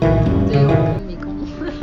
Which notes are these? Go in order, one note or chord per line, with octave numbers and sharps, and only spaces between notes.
A#1 A2 D#3 E3
D#1 A1 G2 C#4
C#3
G#2 B2 D#3 E3